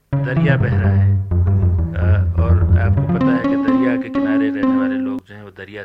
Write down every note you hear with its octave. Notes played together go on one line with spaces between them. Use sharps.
C#3
E3
C3
G#2
G2
G2
F2
G2
F2
E2
F2
G2
F2
E2
E2
F2
E2
G2
F2
G2
C#3
F3
C4
C#4
C4
C#4
C4